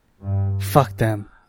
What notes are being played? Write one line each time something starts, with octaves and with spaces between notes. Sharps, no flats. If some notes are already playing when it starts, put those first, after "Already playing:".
G2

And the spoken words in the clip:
Fuck them.